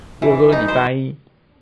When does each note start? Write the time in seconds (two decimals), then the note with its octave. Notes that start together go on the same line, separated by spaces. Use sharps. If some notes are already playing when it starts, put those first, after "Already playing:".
0.22 E3
0.52 D#4
0.68 C5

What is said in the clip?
如果说礼拜一